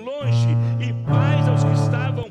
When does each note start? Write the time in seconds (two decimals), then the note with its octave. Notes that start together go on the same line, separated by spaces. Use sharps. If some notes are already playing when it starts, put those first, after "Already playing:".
0.21 A#2
1.07 A2 D3